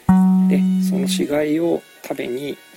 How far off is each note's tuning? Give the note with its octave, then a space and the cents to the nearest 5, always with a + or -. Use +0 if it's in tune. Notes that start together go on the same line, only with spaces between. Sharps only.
F#3 +15